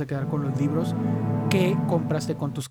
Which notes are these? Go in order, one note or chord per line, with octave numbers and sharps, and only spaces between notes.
A2 D3 E3 G#3 A3 B3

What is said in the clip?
a quedar con los libros que compraste con tus